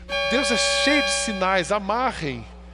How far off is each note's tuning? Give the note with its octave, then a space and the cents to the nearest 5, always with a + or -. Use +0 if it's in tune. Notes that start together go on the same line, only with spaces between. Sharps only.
C#5 +30 G5 +45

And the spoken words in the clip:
Deus é cheio de sinais, amarrem